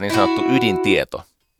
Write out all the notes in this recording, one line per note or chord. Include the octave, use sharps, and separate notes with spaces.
E4 F#4